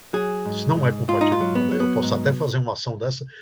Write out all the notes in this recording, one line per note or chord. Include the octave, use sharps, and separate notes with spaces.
F#3 G#4
G#2
G#2
G#2 F4
D#4
F4
F#3
B3
F#3
B3
G#2